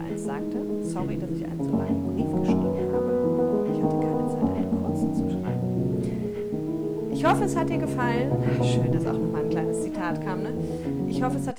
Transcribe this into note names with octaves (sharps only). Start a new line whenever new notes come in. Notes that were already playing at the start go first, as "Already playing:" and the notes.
Already playing: E3
G#3
G#3
D#4
G#3
G#3
E3
C#2
E3
E3
E3
C#3
F#2
F#2
F#3
D#3
F#3
F#2
B4
F#4
B3
B4
E3
B3
G#3
D#3
D#3
B3
B3
B3
F#2
F#2
F#2
D#3
F#2
F#2
F#3
B2
F#3
C#2
A3
A3
G#4
G#4
D#3
E4
G#4
A3
C#3
C#2
C#2
C#2
C#2
C#2
C#2
C#2
B2
C#2
B2
C#2
E3
A3
E3
A3
E3
A3
D#4
D#4
D#3
A3
A3
E2
B3
C#3
F#3
C#3
C#3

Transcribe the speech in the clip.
einst sagte. Sorry, dass ich einen so langen Brief geschrieben habe. Ich hatte keine Zeit, einen kurzen zu schreiben. Ich hoffe, es hat dir gefallen. Schön, dass auch nochmal ein kleines Zitat kam, ne? Ich hoffe, es hat